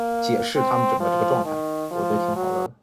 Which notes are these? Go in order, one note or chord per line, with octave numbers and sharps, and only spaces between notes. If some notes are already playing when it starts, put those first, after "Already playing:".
Already playing: A#3
C4
F3
D#3
F3
F#3